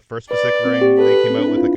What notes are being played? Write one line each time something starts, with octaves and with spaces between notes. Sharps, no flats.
B4 D5
C4
G4
A4 B4
C4
D4
E4
F4